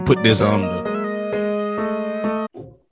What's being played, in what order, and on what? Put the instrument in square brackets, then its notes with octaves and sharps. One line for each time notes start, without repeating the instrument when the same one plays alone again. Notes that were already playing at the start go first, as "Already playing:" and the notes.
Already playing: [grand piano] F#3
[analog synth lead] D5
[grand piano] A#3 [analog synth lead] C#5
[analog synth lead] D#5
[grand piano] G#3 [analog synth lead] D#5
[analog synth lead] E5
D#5
[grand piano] G#3
A3
A3